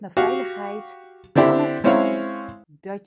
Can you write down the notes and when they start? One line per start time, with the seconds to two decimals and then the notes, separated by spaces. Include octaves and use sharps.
0.17 F#4 G4 F5
1.35 D3 C4 D4 E4 G4
1.84 G#3 C4 C#4 E4 C#5 F5